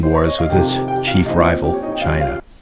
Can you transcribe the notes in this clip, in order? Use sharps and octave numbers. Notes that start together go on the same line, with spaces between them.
C5
C#5
D#5
F5
F2 C3 D#3 G4 G5
G4 G5
G4 G5
F4 F5
A#2 F3 C4 D#4 D#5
G4 G5
C#5
D#4 D#5
G5
C#3 G3 C#4 F4 F5
F4 F5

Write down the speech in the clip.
wars with its chief rival, China.